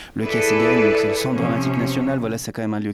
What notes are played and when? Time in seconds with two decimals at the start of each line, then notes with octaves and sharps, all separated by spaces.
0.21 E4 G#4 A4 B4 D5
1.30 C3 F3 C#4